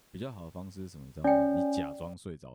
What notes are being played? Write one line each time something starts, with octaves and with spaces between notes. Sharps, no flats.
C#4 D5 G5